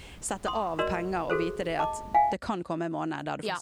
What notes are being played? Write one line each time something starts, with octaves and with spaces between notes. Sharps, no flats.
C6 D#6
F#4 A#4 D5 D#5 C6 E6
F#4 G#4 A4 C5
D#5 A5 D6
E5 F5 G#5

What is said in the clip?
sette av penger og vite det at det kan komme en måned der du Ja.